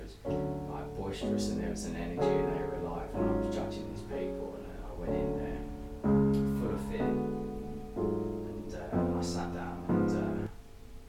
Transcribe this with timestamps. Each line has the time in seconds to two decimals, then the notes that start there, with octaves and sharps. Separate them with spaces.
0.25 D2 D3 F#3 A3 C#4
1.21 G#2 G#3 B3 F#4 C#5
2.17 D3 F#3 C#4 G#4
3.14 G#2 F#3 C#4 F4
4.10 F#3 C#4 G#4
5.07 D2 D3 F#3 C#4
6.04 C#2 C#3 G#3
6.99 D3 G#3 B3 F#4
7.96 G#2 F#3 A3 F4 G#4
8.92 F2 F3 B3
9.89 G#2 F3 B3